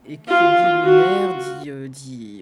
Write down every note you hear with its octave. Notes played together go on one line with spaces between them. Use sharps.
F4
F#4